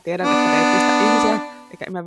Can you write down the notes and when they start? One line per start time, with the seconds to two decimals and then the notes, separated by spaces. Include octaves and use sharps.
0.22 B3 D4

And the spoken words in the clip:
tiedän, että ne ei pistä ihmisiä, eikä ime